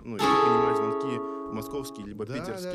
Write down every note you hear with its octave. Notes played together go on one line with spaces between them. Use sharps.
C#4 E4 G#4 A4